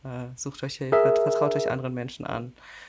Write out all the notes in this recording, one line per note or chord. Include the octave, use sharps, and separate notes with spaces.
G#4 A#4 E5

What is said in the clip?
Äh, sucht euch Hilfe, vertraut euch anderen Menschen an.